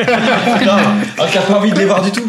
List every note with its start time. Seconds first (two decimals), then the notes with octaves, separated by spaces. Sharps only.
0.23 D5
0.38 D#2 C#4
0.53 G#2
1.21 G3